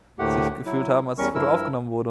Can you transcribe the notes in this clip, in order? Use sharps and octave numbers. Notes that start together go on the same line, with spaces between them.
D2 A2 A3 A#3 G4 F#5
F#3 E4
E2 G3 C#4 A#4 C#6
G2 F3 E4 A#4 E6